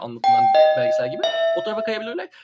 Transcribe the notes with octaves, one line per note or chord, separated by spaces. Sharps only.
G5
D#5
E5